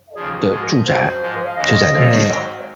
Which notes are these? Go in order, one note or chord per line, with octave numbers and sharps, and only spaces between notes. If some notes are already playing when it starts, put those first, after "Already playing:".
D#2 C#3 F3 G#4
G#4
F#4
G#2 F3 G#3 G#4
A#4
F2 C#3 F#3 C5
G#2 F3 G#3
F5
D#2 C#3 G#3 C#4 D#5
F3 C4 F4
G#2 D#3 F#3 C4 D#4